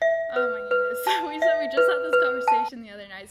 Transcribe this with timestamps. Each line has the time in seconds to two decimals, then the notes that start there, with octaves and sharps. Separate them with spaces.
0.02 E5
0.36 B4
0.71 B4
1.07 A5
1.42 E5
1.77 B4
2.13 B4
2.48 A5